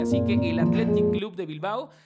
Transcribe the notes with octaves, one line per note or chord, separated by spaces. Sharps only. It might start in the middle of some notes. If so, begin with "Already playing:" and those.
Already playing: A#3 F4
A#2
A#2
F3
G#3